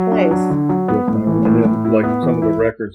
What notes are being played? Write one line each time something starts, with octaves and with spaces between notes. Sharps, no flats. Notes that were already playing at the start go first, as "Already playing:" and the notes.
Already playing: F#3
D4
F#3
D3
F#3
B3
A2
E3
A2
A2
E4
B3
E3
E4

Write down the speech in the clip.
place. Yes, ma'am. And then, like some of the records